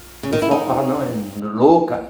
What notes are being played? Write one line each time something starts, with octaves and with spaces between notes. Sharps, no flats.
C#3
D#3
E4
D#4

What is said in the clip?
o pessoal fala, não, é louca.